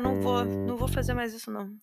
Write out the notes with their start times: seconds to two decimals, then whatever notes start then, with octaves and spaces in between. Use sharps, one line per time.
0.05 G2
0.80 F#1